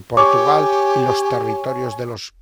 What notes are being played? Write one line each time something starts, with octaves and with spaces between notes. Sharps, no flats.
G4 C#5 G#5 C#6 D6